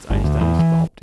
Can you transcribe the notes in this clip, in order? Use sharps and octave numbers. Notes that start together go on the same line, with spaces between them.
G1
D2
E2
E3